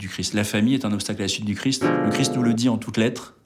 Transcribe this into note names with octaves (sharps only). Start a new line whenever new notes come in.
B2 D3 F3 G#3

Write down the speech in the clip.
du Christ. La famille est un obstacle à la suite du Christ. Le Christ nous le dit en toutes lettres.